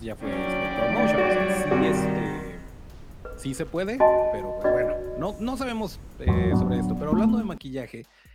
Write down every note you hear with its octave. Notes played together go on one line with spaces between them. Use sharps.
F#3 C#4 D5 G5
D#3 A3
F#3 G3 F#4 C#5
G2 C3 D#3 G3 F#4
B4
C#4 F#4 D#5 G#5 A5 C6
C#4 D4 F#4 B4 D5 D#5
E2 G#2 F#3
D1 F#3 B3 D4
A3